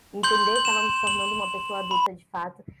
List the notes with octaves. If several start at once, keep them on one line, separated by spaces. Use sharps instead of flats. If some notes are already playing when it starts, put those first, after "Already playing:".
C6 G6 F#7
F#7
E7
F#7
B5